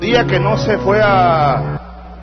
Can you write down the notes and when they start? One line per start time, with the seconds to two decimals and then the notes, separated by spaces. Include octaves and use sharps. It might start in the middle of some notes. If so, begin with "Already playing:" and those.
Already playing: F3
0.10 C#3
0.30 C#2 B4
0.49 B2 C#5
0.69 B2 B4
0.88 B2 A4
1.08 B2
1.27 C#2
1.48 D2